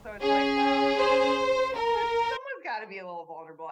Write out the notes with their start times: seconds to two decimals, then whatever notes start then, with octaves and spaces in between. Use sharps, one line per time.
0.21 C#4 G#4
0.98 C5
1.76 A#4